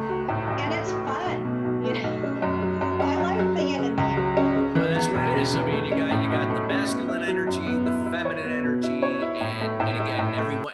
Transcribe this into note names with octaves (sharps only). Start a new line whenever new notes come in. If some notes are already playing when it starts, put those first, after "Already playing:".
Already playing: C#2 A3
F#4
A2
A1
A3
F#4
A3
B1
B2
B1
A3
B1
C#4
F#2
F#3
F#2
C#4
F#2
F#3
C#4
C#3
C#2
F#3
C#4
C#3
E3
E2
E1
C#3
E3
A3
C#4
A2
B1
A3
C#4
B3
E4
F#3
F#2
B3
E4
E4
C#5
B3
B2
E4
C#5
E4
A2
A3
A2
E4
A2
A3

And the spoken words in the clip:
And it's fun, you know. I like the yin and the yang. Well, that's what it is. I mean, you got you got the masculine energy, the feminine energy, and and again, everyone.